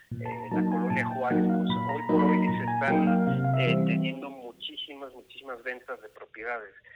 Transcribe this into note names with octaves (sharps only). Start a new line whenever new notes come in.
A#2
A5
A#5
F#3 A#3 D#4 A5
G#5
A#2 A5
G5
F#3 A#3 D#4 F#5
F5
A#2 B5
A#5
F#3 A#3 D#4 B5
B5
A#5
A#2 A#5
G#5
F#3 A#3 D#4 G5
F5
C3 F5
F5
E5
E3 G3 C4